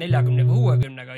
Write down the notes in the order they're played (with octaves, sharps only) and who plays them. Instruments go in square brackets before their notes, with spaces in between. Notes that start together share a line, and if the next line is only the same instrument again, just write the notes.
[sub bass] B2